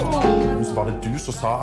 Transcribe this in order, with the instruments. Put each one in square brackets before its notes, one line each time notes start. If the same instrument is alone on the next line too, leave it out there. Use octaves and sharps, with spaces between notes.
[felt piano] G#3 A3 F4 G#4 G5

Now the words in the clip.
Så var det du som sa